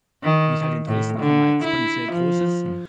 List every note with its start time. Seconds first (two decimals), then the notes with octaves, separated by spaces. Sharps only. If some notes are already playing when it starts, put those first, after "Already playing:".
0.23 D#3
0.87 A2
1.19 D3
1.64 E4
2.12 F3